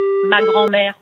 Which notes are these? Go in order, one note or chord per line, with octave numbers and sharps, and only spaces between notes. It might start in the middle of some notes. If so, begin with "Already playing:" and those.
Already playing: G4
A4